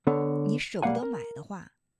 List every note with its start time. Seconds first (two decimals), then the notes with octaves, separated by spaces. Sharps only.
0.07 D3 B3 A4 C#5
0.82 B1 G3 A#3 F5 F#5 G#5
1.03 A#4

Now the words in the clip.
你舍不得买的话，